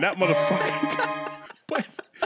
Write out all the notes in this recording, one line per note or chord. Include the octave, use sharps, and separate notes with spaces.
D3 D#3 D#5 G#5 C6